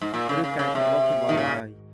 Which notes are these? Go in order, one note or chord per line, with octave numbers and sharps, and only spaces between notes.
G#2
A#2
C#3
C#3
C#3
C3
D#3
C#3